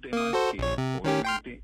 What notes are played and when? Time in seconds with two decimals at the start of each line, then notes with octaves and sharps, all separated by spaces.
0.13 A#3 D#6
0.33 F#4 A4 C5
0.58 A#1 C#5
0.78 C3
1.04 D#3 C#4 G4
1.24 G5 C6 F6